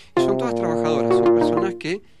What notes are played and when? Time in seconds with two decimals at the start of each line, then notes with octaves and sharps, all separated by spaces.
0.17 C3 F4
0.47 A#2
1.11 F#4
1.26 F4
1.41 D#4
1.57 F4